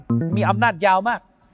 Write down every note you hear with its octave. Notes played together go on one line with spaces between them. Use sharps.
A#2
E3
A2